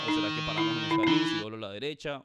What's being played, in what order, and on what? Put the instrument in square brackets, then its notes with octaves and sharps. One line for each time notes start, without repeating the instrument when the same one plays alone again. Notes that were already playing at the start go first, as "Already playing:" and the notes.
Already playing: [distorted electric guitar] D#3
[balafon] D#4
E4
E4
E4
[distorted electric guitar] E3 [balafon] D#4